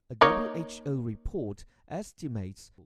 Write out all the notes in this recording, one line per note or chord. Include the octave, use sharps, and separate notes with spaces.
A#3 D#4 C#5